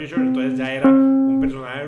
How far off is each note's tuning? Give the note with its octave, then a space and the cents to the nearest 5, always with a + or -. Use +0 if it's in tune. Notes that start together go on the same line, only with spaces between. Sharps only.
C4 -20
C4 +45